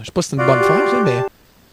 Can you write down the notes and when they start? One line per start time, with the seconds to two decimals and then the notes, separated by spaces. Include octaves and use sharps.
0.38 F4 F#4 D5
0.58 G4
1.05 A5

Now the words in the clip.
Je sais pas si c'est une bonne phrase, hein, mais,